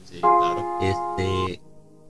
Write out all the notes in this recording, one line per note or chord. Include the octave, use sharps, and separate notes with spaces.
F4 G#4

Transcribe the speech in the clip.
Sí, claro. Este,